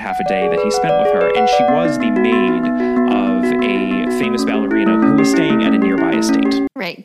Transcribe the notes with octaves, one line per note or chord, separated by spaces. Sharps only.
F#5
D5
G#4
B4
F#5
D5
G#4
B4
F#5
D5
B3
D#4
B3
F#4
B3
D#4
B3
F#4
B3
D#4
B3
F#4
B3
D#4
B3
F#4
A3
C#4
G4
E4
A3
C#4
G4
E4
A3
C#4
G4
E4
A3
C#4
G4